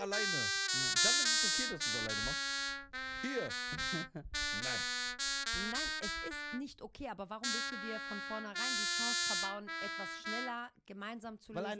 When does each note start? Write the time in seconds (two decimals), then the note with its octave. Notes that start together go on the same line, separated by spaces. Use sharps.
0.13 G4
0.68 F#4
0.96 F4
1.25 D#4
1.81 D4
2.09 C#4
2.94 C4
3.49 B3
3.78 C4
4.34 D4
4.62 B3
5.19 C#4
5.46 A#3
5.74 D#4
6.02 E4
6.30 D4
7.44 C#4
7.72 C#4
8.56 F4
9.68 E4
10.25 E4